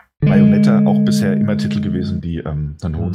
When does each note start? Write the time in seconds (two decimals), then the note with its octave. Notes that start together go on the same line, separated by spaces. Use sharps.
0.22 D3 G#3